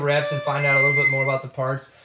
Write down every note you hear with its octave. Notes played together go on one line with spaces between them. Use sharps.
D5
C7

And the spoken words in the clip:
reps and find out a little bit more about the parts.